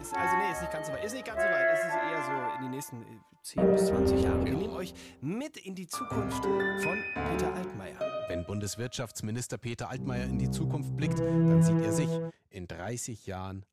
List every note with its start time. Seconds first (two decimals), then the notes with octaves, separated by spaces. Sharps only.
0.10 C#4 F#4 A5
0.51 D#5
1.34 F4 F#4 C#5 E5
1.90 D4 F4 A5
3.58 F#3 G3 A#4 D#5
3.90 D1 F2 C4
5.93 D6
6.11 C2
6.32 B5
6.44 G3
6.60 A6
6.83 D#7
7.16 D2
7.34 F#3
8.01 D#5
9.95 C2
11.01 E3